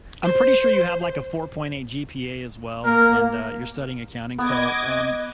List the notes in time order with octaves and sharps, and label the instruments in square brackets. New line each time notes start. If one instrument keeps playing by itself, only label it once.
[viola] C5
[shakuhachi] A#3 [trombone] A#4
[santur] B3 [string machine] D#5 D6 G#6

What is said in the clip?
I'm pretty sure you have like a 4.8 GPA as well, and uh, you're studying accounting. So, um,